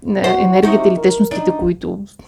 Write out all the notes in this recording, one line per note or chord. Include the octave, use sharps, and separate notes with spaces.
F#4 C5
C3 D#4 F#4
A#4
D4 D#4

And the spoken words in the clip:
енергията или течностите, които